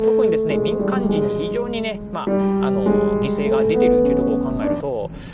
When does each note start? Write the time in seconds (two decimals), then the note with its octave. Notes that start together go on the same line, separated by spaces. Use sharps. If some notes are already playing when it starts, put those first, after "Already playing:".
Already playing: A3
0.50 G#3
0.79 G3
1.09 G#3
2.27 G3
2.86 G#3
3.45 A3
3.74 B3
4.03 C#4
4.63 D4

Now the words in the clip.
特にですね、民間人に非常にね、まあ、あの、犠牲が出てるというところを考えると、